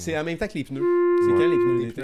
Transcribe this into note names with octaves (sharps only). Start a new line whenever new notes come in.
F4